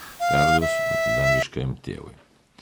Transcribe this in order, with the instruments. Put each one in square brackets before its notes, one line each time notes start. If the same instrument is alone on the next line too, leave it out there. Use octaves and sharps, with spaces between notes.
[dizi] F5
E5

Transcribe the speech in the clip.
perduos dangiškajam tėvui.